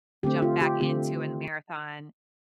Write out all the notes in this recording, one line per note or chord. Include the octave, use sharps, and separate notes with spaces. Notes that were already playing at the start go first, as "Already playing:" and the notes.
D3 A3 C4 G4
F4
G4
D3 A3 C4 G4